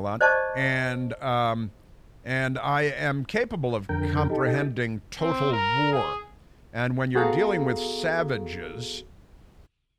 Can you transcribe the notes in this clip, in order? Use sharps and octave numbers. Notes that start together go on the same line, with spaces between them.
C5 D5 D#5 A5 C#6 D6
F2 D3 A#4 G5
D#4 G4 A4
C4
A#4
G#4
B3 F#4 G#4 A4 F5 A#5